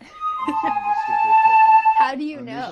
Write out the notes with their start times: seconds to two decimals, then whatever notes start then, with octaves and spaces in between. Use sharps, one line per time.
0.11 D#6
0.37 C6
0.45 A5
0.62 G#5
0.79 G#5
0.96 A5